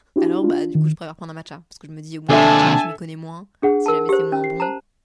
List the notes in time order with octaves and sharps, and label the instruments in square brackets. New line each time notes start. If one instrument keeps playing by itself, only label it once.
[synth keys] D4 E4 F#4 G4
D4 F4
D#3
[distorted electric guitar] D#2 C3 [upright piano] D4 [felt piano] A4 E5 [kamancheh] G#5 A5
[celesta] D4 G#4 F#5
[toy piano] A#4 A5
G4 C5
C#4
[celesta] C7
[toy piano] C5 A5 A#5